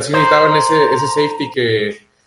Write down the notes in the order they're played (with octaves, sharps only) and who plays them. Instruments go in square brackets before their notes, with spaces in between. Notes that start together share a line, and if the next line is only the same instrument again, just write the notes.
[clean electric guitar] C5 [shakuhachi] A#5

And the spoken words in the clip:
Sí necesitaban ese, ese safety que,